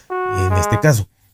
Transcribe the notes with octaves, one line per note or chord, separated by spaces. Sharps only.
F#4
G#3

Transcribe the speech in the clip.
en este caso.